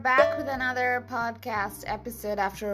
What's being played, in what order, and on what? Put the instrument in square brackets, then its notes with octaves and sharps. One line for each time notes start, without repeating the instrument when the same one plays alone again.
[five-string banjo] D5 E5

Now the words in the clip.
back with another podcast episode after